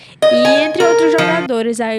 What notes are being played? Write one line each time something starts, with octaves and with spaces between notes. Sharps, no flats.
D#5
G#5
A#4
F3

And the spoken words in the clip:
E entre outros jogadores,